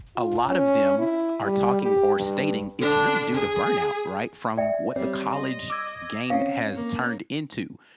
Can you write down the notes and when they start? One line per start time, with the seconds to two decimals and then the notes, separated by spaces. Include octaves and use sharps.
0.16 F4
0.46 C#4
0.99 E4
1.43 G3
1.82 G4
2.15 G2
2.79 D3 D4
3.34 G#4
4.57 D5 E5 G5
4.96 G3 C4 C#5
5.32 D#5 C6
5.70 D6 E6 G#6
6.30 C4 C#4 C#5 F5
6.76 A#3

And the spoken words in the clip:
a lot of them are talking or stating it's really due to burnout, right? From what the college game has turned into,